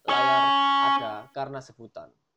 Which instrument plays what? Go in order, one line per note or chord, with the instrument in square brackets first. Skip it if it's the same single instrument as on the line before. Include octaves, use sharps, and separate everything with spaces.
[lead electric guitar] C#4 C#5